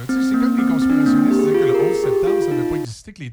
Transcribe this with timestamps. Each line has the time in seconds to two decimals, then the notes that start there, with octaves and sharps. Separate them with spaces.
0.09 C4
0.34 A#3
0.58 C4
0.82 C4
0.90 D4
0.97 C4
1.06 A#3
1.31 G4
1.39 G#4
1.45 G4
1.54 F4
1.74 A#4
1.80 G#4
2.04 G4
2.27 F4
2.42 F4
2.51 D#4